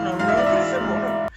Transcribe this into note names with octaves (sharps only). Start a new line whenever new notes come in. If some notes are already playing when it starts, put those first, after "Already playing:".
Already playing: G#2 E3 F5
G#2 F5
E5
D5
E5
E3
G#2